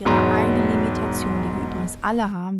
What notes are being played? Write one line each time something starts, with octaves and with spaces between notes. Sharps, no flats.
E1 G#2 F#3 A#5 C6